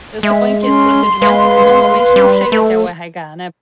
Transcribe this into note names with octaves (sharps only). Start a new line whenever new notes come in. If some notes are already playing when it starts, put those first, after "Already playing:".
G#3 E5
C#4 C6
G#3 B4 F5
G3
A3 A4